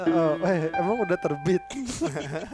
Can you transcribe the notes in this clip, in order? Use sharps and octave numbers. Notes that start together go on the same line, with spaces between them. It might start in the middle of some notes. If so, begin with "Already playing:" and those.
E3
G5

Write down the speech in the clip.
Oh, eh, emang udah terbit.